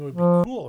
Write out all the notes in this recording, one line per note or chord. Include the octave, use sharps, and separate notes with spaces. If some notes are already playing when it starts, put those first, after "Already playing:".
F3